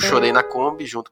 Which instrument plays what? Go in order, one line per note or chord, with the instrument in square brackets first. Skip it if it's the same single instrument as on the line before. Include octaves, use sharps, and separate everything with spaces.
[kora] G3
B4
G#4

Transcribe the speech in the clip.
chorei na Kombi junto